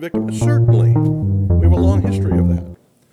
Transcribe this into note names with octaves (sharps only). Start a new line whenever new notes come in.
A2
A#2
A#2
D#3
G2
F2
F2
F2
G2
G2
F2